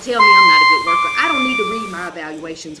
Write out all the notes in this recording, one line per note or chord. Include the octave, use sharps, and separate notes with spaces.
C6
D6